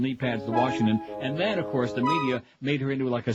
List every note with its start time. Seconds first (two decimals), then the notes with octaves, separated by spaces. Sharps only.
0.22 C#3
0.51 E4 G#5
1.08 G#2
2.03 B5 D#6